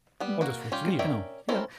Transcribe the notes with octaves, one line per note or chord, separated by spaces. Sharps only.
G3 B3
A#3 F#4 A#4
G3 C#4 F4 G4
C#4 A#4 D5 E5 G5
C4 C#4 E4 A4 A#4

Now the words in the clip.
Hm. Und das funktioniert. Genau, ja.